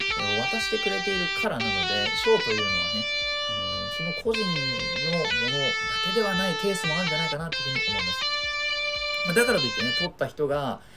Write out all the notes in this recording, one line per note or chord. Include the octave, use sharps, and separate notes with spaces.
G4
A4
G4
G4
F#4
A4
B4
B4
C5
D5
C5
C5
C5
C5
C5
A4
B4
A4
G4
A4
C5
A4
C5
D5
C5
D5